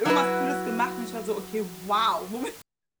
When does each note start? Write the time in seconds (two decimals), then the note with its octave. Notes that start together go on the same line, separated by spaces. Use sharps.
0.05 F#3 E4 F#4 B4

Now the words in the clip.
irgendwas Cooles gemacht und ich war so, okay, wow, wo bin,